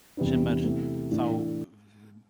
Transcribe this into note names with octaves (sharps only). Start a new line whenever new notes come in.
E2 C3 G3 B3 D4
C3 E3 A3
A2 E3 A3 D4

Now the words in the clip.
sem er þá